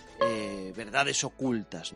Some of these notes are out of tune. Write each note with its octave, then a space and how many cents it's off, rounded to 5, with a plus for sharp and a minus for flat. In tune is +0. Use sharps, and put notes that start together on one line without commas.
C#5 +0 C6 +40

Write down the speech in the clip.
eh, verdades ocultas.